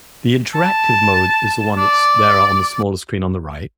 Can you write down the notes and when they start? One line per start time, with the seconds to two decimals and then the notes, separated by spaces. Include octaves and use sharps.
0.55 A5
1.78 D5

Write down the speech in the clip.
the interactive mode is the one that's there on the smaller screen on the right,